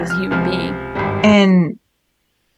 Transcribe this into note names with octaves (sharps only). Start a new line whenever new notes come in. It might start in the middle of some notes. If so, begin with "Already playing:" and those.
Already playing: C#2 C3 F3
F6
C#2 C3 F3 F6
G#1 G2 G3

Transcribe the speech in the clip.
As a human being. And